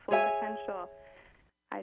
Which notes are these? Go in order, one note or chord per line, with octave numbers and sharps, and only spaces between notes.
G#4 C#5 E5 G#5